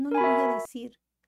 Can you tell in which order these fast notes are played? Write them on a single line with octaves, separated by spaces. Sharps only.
A#4 G#5 B5 F#4 E5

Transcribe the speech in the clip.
no le voy a decir